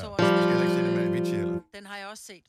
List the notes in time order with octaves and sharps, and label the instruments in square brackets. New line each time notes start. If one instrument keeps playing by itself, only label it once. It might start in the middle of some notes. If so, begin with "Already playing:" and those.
[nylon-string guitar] F3 G3